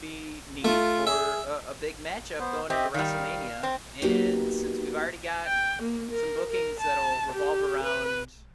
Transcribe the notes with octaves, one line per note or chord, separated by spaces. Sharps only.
A3 F4
G#4 E5
B3 C5
C4 G4 D#5 E5
D#3 G3 F5
C4
F#3 A#3 B3 D#4 F#4 G4
G5
A#3
A#4
A#4
A5
G4
B4